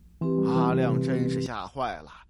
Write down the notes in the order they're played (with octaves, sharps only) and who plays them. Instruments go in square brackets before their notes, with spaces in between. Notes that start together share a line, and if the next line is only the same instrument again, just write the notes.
[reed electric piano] E3 [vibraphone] C4 G4 B4
[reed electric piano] G3
E3
C3
C3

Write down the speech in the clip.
阿亮真是吓坏了，